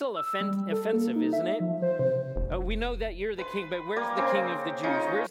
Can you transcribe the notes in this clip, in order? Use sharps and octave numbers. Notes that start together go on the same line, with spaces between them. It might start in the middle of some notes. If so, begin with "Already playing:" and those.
E6
G3
A4
A#3
D#4
E5
F3
C5
C3
F1
B4 C6
G3 A#3
C#3 C4
C#3 D#4 F4
C#6